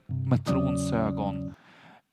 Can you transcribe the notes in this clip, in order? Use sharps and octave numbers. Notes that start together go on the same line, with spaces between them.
G2 C3
E2 C#3 F#3 C#4 D5 D#6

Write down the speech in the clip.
med trons ögon